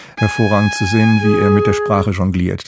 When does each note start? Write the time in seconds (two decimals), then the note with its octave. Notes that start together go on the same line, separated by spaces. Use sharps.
0.18 G#5
1.21 G#4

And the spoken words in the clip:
hervorragend zu sehen, wie er mit der Sprache jongliert.